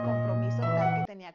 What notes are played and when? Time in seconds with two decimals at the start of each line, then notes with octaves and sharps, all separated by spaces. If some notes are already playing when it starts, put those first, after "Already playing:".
Already playing: A#2 D#5
0.26 A#2
0.62 E3 E5
0.81 F#5